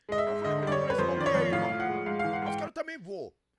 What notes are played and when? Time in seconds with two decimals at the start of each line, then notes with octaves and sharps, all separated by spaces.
0.09 G#3 D#5
0.18 E5
0.27 G#2
0.44 D3 D#5
0.63 G3 D5
0.72 C#5
0.81 G3
0.90 B4
0.98 F2 C5
1.17 D#3 D5
1.26 C#5
1.35 F2
1.52 A2 F5
1.70 F3
1.80 F#5
1.88 G#3
2.06 G#2 F5
2.19 E3 F5
2.33 F#5
2.42 G#2 G5